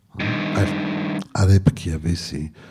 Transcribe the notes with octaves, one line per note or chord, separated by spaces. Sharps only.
G2 D#3